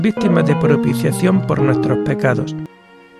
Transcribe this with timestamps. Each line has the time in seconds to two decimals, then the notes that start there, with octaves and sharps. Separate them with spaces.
0.17 A#3 B4
0.25 D#5
0.33 C#5
0.40 E3
0.49 B4
0.64 A#3 A#4
0.88 B2
1.11 G3
1.35 B2
1.59 D#4 G#4
1.75 G4
1.83 G#3
1.91 G#4
2.06 G#3
2.30 D#3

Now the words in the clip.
víctima de propiciación por nuestros pecados.